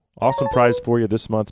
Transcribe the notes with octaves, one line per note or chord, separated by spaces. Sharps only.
C#5
A#5
C#5
A5
B4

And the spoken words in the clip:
awesome prize for you this month.